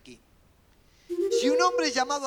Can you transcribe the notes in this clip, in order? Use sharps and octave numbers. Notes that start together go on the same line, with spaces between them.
F4
G4
A#4
B4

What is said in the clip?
King. Si un hombre llamado